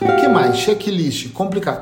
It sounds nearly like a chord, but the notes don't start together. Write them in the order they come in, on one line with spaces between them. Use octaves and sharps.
G4 F#4 F5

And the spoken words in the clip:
O que mais? Checklist, complicar.